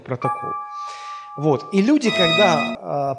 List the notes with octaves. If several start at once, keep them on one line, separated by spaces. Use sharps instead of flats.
G#5 D6
A#2 E5 D#6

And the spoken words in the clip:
протокол. Вот. И люди, когда